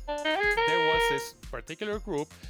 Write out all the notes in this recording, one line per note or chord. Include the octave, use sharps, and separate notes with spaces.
D4
D#4
G4
G#4
A#4